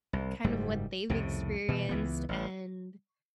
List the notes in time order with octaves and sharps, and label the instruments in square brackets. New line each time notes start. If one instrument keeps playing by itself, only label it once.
[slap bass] C2
F#1 G#2 G3
C2 F2 A2 C#3
B2 E3
C#2 E3 B3
A1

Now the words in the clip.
kind of what they've experienced and